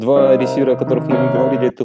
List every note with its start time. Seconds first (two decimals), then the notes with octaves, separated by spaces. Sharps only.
0.16 G3 C4 D#4
0.39 C2
0.63 C3
0.87 D#3
1.11 C3 A#3 C#4
1.34 C2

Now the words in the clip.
два ресивера, о которых мы не говорили, это